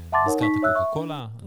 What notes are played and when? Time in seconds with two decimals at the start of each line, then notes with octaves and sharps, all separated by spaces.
0.12 E5 F#5 A5 C6 D6 A6
0.26 D#4 A#4 C#5 F#5
0.41 D#4 C#6 B6
0.62 C#5 E5 E6 F#6
0.75 E5 C#6
0.97 D4